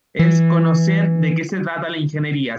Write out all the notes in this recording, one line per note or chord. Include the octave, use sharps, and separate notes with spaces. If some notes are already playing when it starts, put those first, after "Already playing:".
E3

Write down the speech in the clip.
es conocer de qué se trata la ingeniería.